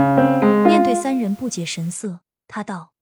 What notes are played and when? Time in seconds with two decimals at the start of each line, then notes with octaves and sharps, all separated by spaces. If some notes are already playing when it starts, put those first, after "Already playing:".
Already playing: C#3
0.17 C4
0.42 G#3
0.65 F4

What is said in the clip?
面对三人不解神色，他道：“